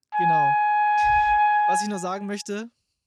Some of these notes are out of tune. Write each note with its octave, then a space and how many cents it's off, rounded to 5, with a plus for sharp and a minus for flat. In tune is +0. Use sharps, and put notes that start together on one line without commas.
G#5 +15